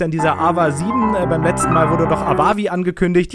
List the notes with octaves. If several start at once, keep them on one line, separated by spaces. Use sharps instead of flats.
F#2 A5
E3
F#2
F#2
C6
C2 B5
C3
C2
C3 E6
D#6
C2 C6
C2
F#3